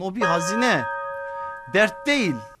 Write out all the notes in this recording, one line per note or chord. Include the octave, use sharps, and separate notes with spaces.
C#5 A#5 D#6 G6 G#6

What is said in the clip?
O bir hazine. Dert değil